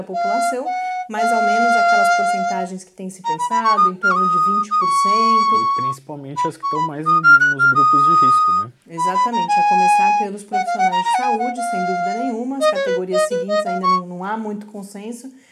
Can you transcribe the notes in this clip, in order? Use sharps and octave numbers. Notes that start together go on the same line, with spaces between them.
F5
F#5
F5
A#5
B5
B5
C#6
D#6
F6
C#6
D#6
D#6
C#6
B5
C#6
B5
D#6
F6
F#6
F6
D#6
B5
B5
A#5
G#5
F#5
F5
F#5
A#5
A#5
F#5
G#5
F#5
F5
D#5
C#5
B4
D#5
B4
D#5
F5
C#6